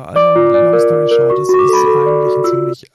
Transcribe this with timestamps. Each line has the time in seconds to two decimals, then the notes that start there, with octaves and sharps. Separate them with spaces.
0.16 D5 D6
0.36 F4
0.54 D5
0.73 A#4
0.92 A#4
1.11 A#4
1.30 F#4 C#6
1.49 F#4 C#6
1.59 D6
1.69 A4 B5
1.87 A4
2.06 D5
2.26 F#4
2.44 F4 E6